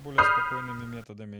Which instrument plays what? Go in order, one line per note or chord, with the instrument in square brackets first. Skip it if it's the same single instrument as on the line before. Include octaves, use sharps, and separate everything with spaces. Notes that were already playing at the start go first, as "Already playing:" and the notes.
[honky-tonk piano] B5 D#6 F6 G6 C7